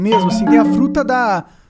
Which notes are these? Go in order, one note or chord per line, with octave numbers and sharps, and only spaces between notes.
F#3 A#5
A3
D4
F#3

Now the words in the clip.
Mesmo assim, tem a fruta da